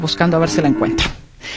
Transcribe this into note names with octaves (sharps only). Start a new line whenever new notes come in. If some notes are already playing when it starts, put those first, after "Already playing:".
Already playing: G2
E2 C#4
G#2
G2 D#4
G2 E4